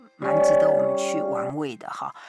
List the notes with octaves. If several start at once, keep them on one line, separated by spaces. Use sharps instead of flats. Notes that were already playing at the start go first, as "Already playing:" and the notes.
G3 C#4